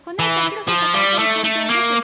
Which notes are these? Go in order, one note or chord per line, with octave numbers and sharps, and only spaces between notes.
E3
F3
G3
A3
A3
A#3